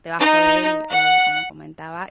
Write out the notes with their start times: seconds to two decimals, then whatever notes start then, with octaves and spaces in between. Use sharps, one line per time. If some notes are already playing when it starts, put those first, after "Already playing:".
0.19 D#4
0.89 F#5